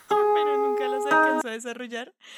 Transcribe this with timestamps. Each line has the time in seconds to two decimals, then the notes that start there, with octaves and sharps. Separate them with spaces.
0.11 G#4
1.11 D#4